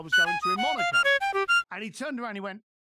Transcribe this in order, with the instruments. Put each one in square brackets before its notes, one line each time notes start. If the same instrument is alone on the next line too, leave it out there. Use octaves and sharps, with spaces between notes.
[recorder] F#6
G#5
D#6
F#5
F5
F6
C#5
G5
G4
F6